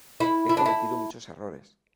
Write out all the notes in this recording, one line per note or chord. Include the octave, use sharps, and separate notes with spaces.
E4
E4
D4
E4